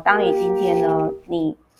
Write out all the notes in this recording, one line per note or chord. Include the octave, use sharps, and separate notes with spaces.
A#3 G4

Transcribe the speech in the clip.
当你今天呢，你